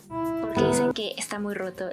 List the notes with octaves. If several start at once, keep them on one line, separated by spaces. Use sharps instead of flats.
E4
D3 B3 G4 A#5